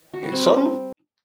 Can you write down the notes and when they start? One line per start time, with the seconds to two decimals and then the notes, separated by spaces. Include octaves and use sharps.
0.14 F#4
0.23 G3
0.32 C4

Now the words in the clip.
que son